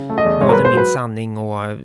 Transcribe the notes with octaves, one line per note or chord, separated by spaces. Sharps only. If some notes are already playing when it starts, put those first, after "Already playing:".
Already playing: C#3
A3
D#5
E2
G#2 C#5
A#4
G#2 B4
C5
F#3 B4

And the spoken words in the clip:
både Min sanning och